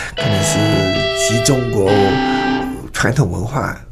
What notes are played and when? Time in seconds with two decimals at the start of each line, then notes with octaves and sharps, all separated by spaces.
0.18 D#3 G#3 B4 E5
0.96 G4
1.88 D3 C4 G4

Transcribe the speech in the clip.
可能是集中国传统文化